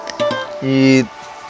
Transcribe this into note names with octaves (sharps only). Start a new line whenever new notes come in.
D5
C5